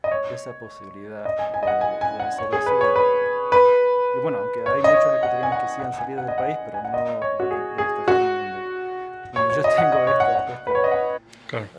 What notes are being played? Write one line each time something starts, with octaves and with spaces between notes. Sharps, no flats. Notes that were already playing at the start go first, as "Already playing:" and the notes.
D#5
C#5
D#5
G#5
G#5
D#5
F#5
G#5
G#5
F#5
C#5
G#4
B4
C#5
B4
B4
C#5
D#5
C#5
F#5
G#5
F#5
F#5
G#5
F#5
D#5
F#5
G#5
F#5
D#5
C#5
F#4
G#4
G#4
F#4
C#5
C#5
D#5
F#5
D#5
C#5
F#5
F#5
B4
C#5
D#5
F#5